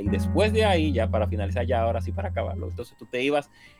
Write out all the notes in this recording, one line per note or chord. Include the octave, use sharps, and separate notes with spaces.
F2 F#3 G#3